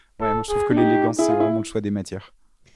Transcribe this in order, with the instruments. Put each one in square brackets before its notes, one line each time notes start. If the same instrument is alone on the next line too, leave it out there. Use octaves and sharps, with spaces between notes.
[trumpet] A4
G#4
[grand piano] D4
[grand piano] D#4 [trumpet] G4
[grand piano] E4 [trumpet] G#4
[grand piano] F4
E4